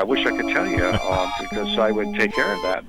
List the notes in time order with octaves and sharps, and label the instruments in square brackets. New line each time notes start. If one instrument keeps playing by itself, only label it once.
[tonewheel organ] C#4 E4 [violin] F5 D6
[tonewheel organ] G#5 A#5 D#6
G#3
[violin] A4 C6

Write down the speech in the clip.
I wish I could tell you uh, because I would take care of that.